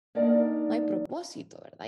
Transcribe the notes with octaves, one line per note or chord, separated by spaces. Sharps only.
A#3 D4 D#4 A#4 D5 F5